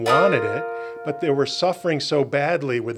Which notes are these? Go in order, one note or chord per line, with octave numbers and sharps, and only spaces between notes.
F4 A#4 D#6